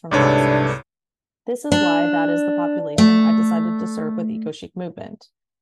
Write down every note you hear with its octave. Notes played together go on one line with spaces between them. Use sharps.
C2 G#2 C3 D4 A4 B4 C#5 D5
D4
A3